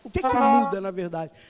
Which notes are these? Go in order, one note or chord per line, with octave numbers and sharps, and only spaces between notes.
C4
B4
B3
C#4